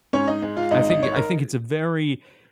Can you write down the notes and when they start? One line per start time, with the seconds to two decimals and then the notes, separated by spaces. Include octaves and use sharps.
0.13 G#2 C#4 C#5
0.28 D#4 D#5
0.42 G#3
0.57 F4 F5
0.71 G#1 D#4 D#5
0.90 D#5
1.00 D#4 C#5
1.16 A#4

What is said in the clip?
I think I think it's a very